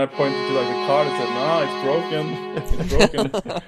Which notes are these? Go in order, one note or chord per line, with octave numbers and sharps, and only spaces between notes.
G#3 F#4